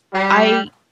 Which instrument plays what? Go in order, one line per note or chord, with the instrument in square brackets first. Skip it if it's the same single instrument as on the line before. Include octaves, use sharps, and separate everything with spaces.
[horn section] G3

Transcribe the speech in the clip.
I